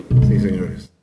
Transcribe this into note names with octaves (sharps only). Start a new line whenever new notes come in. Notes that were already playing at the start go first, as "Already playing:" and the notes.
B2
D3
G#3